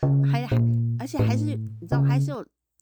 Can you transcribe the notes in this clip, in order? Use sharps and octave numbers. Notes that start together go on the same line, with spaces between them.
C#3
A#2
A2
C#3